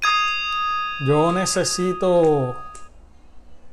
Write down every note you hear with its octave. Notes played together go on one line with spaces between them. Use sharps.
D#6 G#6 D#7